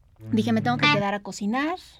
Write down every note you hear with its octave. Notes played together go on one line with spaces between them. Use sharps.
A2
D3
D4